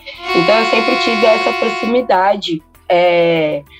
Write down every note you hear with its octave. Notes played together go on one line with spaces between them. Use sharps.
F4 F#4